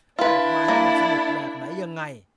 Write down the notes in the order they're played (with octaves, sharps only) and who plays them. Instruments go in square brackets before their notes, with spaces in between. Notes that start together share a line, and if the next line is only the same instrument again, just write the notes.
[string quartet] D4 E4 [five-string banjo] F4 B4
[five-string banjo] A#3